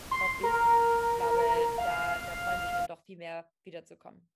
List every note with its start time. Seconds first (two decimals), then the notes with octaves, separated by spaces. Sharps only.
0.11 C6
0.43 A#4
1.78 F5